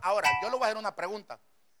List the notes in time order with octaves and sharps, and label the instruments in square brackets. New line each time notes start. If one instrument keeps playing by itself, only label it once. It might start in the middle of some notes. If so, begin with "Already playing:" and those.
[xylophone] F#5 A5 B5 B6 D7 E7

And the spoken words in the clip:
Ahora, yo le voy a hacer una pregunta.